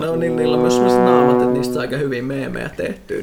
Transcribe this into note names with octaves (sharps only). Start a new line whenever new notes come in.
B2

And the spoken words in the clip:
ne on, niillä on myös sellaiset naamat, että niistä saa aika hyvin meemejä tehtyä.